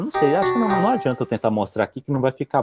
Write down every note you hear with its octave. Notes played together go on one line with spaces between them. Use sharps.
D#4 G4
D4 F#4
D#4 G4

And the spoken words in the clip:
não sei, acho que não, não adianta eu tentar mostrar aqui que não vai ficar